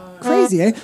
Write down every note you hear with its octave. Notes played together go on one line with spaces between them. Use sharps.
B3